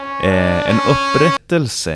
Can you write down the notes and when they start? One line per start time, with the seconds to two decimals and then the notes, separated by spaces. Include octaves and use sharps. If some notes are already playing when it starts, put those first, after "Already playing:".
Already playing: C#4
0.28 D4
0.67 C#4